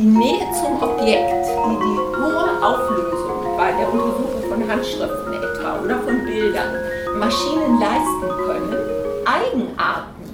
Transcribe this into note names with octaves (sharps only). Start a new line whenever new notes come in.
F4 A#5
F4 G#5
F#5
F4 F5
D#4 G#5
A#4
F#5
C#5 G#5
F#5
F4 F5
F4 F#5
A#4 F#5
A#5
D#4 C6
F#4 C#6
C5 C#6
F4 F6
G#4 F6
F4 F6
C5 F#6
C5 D#6
C#6
C5
F4 C6
G#4 F#5
F4 F5
F#4 G#5
C#5 A#5
C6
A#4 C#6
C5
C5
F4
G#4
C5
D#4
C#5 D#6
F4 F6
A#4 F#6
D#4 F6
G#4
F#6
G#4
F4 A#6
F4 G#6
F4 F#6
C5 F#6
C5 G#6
C5 A#6
F4 D#6
C#5 C6
C#6
F4
D#4 C6
D#4 A#5
G#5
D#4 A#5
F#4 C#6
C#5
D#6
F#4
D#4
C#5
A#4
G#4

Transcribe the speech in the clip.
Nähe zum Objekt, die die hohe Auflösung bei der Untersuchung von Handschriften etwa oder von Bildern Maschinen leisten können, Eigenarten,